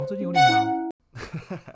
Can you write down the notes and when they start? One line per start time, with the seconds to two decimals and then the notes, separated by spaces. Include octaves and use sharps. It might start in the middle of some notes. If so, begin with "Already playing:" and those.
Already playing: C5
0.21 C#4
0.35 F#5
0.49 E4